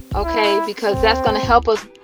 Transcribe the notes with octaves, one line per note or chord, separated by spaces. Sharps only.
E4
C4